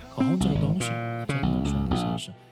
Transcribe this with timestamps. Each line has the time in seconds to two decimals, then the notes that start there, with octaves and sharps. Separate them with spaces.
0.20 C4
0.40 C2
0.55 G#1
0.80 A#2
1.29 C#3
1.43 B1
1.65 C#2
1.91 A#1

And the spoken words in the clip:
口红这个东西真的算得上是